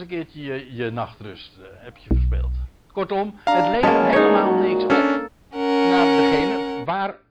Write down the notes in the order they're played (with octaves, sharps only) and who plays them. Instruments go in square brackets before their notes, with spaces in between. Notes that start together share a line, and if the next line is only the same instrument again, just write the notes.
[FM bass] B1
[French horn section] G3 D4 [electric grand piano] F5 A#5
[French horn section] B2 G#4 C#5 [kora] G#3 A#3 [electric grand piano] C#4 A5
[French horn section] D3 E3 G#4 [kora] D#4 C#5
[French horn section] A#2 F#4
[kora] A#3 A4 [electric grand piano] C#4 D4
[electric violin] C#4 [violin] A#4 F#5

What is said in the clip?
een keertje je, je nachtrust uh, heb je verspeeld. Kortom, het levert helemaal niks op naar degene waar